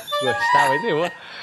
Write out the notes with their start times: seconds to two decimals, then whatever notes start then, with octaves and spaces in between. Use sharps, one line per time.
0.12 D5
0.26 G#5
0.41 A#5
0.49 B5
0.57 A#5